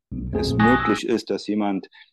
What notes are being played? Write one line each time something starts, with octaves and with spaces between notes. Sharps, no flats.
B1
F2 A3 C4 G#4
A#1 A#2
G#5 C#6 D#6 F#6 G#6 A#6
E6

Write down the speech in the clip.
es möglich ist, dass jemand